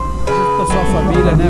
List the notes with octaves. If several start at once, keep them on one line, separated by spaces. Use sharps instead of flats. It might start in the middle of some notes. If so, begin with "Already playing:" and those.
Already playing: C5
C#3 B4
F#3 A3
C#3